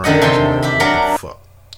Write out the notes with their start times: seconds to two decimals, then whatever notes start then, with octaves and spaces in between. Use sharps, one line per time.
0.04 F#2 D3 D#3 D#5 F#5
0.22 C3 A4 G5 G#5 C6
0.63 G4 E5 B5
0.80 F#3 D4 A#4 F#5